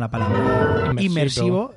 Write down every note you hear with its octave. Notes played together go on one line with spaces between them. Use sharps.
G2 G#3 E4 B4
C3 G3 A#3 A#4 B4
A#1 D#4 A4
G1 F2 A#3 F#6
E2 E5